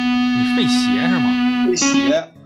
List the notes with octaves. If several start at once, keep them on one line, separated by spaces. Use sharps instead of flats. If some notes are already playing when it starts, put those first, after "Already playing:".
Already playing: B3
C#4
C#4